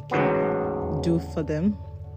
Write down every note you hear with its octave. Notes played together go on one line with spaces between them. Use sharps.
A1 G#2 F#3 B3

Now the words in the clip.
can do for them.